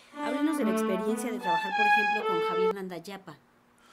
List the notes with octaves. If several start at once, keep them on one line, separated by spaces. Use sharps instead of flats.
D4
A3
B3
A5
G#5
A4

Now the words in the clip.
Háblenos de la experiencia de trabajar, por ejemplo, con Javier Nandayapa.